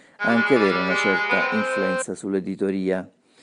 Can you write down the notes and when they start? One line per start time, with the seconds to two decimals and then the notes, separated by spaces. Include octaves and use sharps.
0.20 G#3
0.28 G3
0.35 G#3
0.55 G3
0.89 G#3
1.13 G#3
1.29 B3
1.36 C4